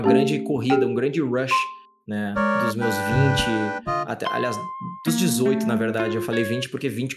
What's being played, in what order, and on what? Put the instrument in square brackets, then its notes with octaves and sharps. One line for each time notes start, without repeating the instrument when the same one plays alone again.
[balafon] A3 C#4 G4
G4 G#4 G5
C6
[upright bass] G#3 [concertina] A#4 C#5 D5
[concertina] D4 B4 G5
[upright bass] G#2 C#3
A#3
[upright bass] D3 [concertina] F4 D#5
[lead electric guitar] C6
A#3
A3
F4
C#5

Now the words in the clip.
grande corrida, um grande rush, né, dos meus 20, até, aliás, dos 18, na verdade, eu falei 20 porque 20